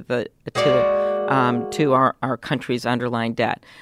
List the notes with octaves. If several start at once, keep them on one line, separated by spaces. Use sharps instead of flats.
G#3 A#3 F#4 D5